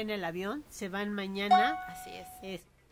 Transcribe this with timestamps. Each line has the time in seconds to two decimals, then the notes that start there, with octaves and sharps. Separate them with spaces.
1.51 F#5 C#6 F#6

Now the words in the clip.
en el avión, se van mañana. Así es. Es-